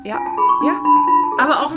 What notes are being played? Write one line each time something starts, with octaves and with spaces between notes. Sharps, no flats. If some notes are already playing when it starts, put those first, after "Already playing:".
Already playing: C#4
F4 G#5
A5
G#4 B5
C#6
D4
D4 B5
A5
F4 B5
A5
G#4
C#5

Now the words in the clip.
Ja, ja, ja. Aber auch absolut.